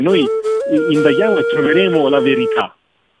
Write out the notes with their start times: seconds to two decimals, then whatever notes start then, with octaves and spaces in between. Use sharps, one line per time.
0.10 A4
0.22 G4
0.26 A4
0.43 A4
0.61 C#5
0.77 A#4
0.94 A#4
1.96 A4